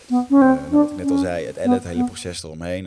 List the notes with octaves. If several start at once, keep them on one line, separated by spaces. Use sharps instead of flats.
B3
C#4
C4
D4
C#4
B3
B3